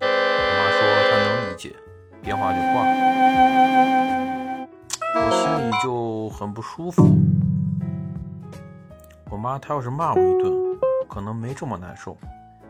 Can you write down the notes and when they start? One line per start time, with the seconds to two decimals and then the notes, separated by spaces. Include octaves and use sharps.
0.03 G#3 C4 B4 C5 D5
2.28 C4 G5
5.02 E5 E6
5.15 A#3 E4
5.31 F#3 C5
5.44 C#4 F#5
5.57 A#3
5.72 F#5 B5 C6 E6 D7
6.98 G2 A#2 D3 E3 F#3
10.16 F#4
10.83 C5